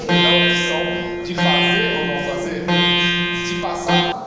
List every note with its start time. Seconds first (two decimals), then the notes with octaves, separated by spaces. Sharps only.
0.09 F3
1.38 F3
2.68 F3
3.88 F3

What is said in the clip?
que me dá a opção de fazer ou não fazer? De passar